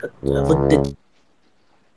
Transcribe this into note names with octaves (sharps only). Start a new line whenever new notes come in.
C#2